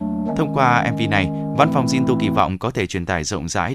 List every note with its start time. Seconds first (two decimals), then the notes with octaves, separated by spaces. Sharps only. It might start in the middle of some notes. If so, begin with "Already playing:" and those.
Already playing: D#2 F#3 A3 D4
0.27 D#3 G#3 C#4
1.58 A2 E3 A3 C4 E4